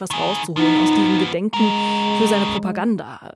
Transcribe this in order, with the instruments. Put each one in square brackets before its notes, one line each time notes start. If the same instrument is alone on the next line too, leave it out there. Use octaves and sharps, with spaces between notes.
[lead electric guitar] D#3 G#4
[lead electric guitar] F3 B3 [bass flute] D#4
[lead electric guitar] C#3 A#4 [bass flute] G#3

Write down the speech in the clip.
was rauszuholen aus diesem Gedenken für seine Propaganda.